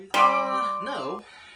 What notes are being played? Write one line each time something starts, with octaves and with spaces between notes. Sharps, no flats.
G3 C6 D6